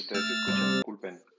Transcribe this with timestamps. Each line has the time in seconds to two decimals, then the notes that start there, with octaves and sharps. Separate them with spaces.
0.15 A3 E6 F6 A6
0.48 C3 G3 D5